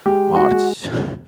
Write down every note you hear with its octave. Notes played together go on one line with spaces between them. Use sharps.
G#3 G4
F#4
G#3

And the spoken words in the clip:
Mārcis.